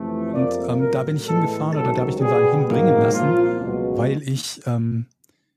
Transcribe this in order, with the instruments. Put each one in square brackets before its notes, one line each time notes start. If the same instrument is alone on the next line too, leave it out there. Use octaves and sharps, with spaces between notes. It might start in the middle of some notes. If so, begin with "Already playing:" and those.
Already playing: [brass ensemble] F2 C3 E3 A3
F2 C3 F3 A#3 D5
A2 F#3 A3 A#4
A2 E3 G#3 B3 A4
C#2 C3 D#3 F#3 A4
B2 G3 B3 G#4
G#2 D#3 F#3 A#3
C2 A#2 F3 A#3 F4
C#2 B2 F#3